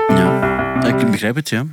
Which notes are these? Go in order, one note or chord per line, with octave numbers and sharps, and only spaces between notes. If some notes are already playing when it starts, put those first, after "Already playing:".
Already playing: A4
C3
G3
C2
C2
C3
G3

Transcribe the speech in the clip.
Ja. Ik begrijp het, ja.